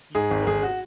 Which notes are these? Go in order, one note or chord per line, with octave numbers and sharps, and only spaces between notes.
G#2 G#4
G#1
G#1 G#4
F#4